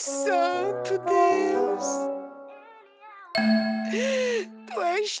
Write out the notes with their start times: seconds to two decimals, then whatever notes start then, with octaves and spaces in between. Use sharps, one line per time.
0.07 C#4
0.54 B2
1.06 F4
1.30 G#2
1.54 B3
1.67 G3
1.81 C#4
3.35 A3 E5